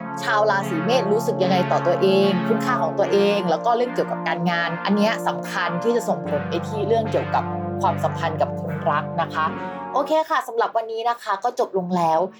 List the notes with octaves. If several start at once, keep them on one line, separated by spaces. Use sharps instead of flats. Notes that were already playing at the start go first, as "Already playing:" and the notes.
Already playing: C#3 F3 A3 C#4
C#3 F3 A3 C#4
C#3 F3 A3 C#4
C#3 F3 A3 C#4
F3 A#3 D4 F4
F3 A#3 D4 F4
F3 A#3 D4 F4
F3 A#3 D4 F4
G2 D3 F3
G2 D3 F3
G2 D3 F3
G2 D3 F3
F#3 A#3 C#4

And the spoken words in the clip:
ชาวราศีเมษรู้สึกยังไงต่อตัวเอง คุณค่าของตัวเอง แล้วก็เรื่องเกี่ยวกับการงาน อันนี้ยสำคัญที่จะส่งผลไปที่เรื่องเกี่ยวกับความสัมพันธ์กับคนรักนะคะโอเคค่ะสำหรับวันนี้นะคะก็จบลงแล้ว